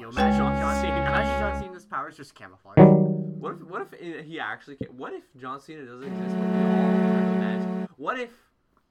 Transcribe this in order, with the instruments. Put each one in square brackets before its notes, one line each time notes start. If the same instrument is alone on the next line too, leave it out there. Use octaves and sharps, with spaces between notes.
[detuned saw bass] C#2 [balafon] G#3 B4 G5 [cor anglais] C#4
[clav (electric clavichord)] D#3 F#3 G3
[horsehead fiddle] F#3 A3